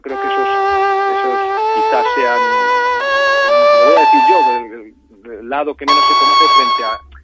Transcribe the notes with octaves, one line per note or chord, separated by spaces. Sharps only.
G4
A4
B4
C#5
D5
A5
C#6